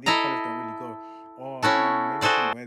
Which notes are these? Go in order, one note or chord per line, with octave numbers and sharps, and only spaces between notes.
E4 A4 D#5 A#5
C#4 E4 F#4 A4
F#4 G#4 A4 C5 D5